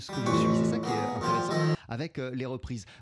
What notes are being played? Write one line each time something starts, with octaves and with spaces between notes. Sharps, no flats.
G3 G4
A1 F2 B4 C#5 C#6 D6
A#3 B3 G#4
A#2 F3 F4 G4
D#3 F3 A4 D#5